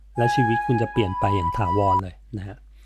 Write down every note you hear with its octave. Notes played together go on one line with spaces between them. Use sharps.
G#5
B5
B5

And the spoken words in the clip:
แล้วชีวิตคุณจะเปลี่ยนไปอย่างถาวรเลยนะฮะ